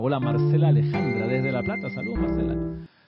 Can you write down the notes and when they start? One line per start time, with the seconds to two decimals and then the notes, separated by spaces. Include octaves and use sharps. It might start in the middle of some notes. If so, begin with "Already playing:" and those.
0.22 D3 F4
0.94 G2 C7 D7
2.15 B1 E3 G3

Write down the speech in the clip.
Hola Marcela Alejandra desde La Plata. Saludos Marcela.